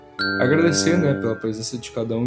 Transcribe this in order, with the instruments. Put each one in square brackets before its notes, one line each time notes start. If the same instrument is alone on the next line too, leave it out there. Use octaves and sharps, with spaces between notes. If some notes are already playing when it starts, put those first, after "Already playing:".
[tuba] G2 [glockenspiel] F6 G6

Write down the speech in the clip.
agradecer né, pela presença de cada um.